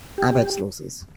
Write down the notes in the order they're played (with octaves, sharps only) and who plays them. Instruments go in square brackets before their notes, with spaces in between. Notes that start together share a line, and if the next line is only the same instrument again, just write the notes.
[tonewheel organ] G4